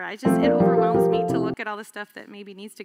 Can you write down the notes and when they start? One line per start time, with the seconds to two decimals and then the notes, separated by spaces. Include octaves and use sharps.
0.25 F3 A3 C4
0.43 A#3 D4
0.60 F3 G4 A#4
0.77 F4 A4
0.94 F3 G4 A#4
1.12 F4 A4
1.29 C3 E4 G4